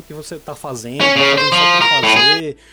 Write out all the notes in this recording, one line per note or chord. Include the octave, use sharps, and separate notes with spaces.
C#4
C#3
C5
F3
A#4
A2
G#4